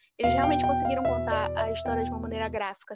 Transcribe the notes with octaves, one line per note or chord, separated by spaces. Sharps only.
E2 B2 F5
G5
G5
F5
E2 B2 E5
D5
E5
E2 B2 G5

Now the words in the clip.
eles realmente conseguiram contar a história de uma maneira gráfica.